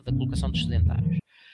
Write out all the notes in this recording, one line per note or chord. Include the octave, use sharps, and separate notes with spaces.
G#1 C3 B3 C#4
C#2 E3 F#3 G3
G2 E3 A#3
E2 G#2 C#3
A2 D3 G#3
D3 D#3 F3